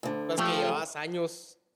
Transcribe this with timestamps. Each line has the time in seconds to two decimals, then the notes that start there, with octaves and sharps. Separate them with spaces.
0.03 D2 D3
0.38 F3 A3 G4 A4 G5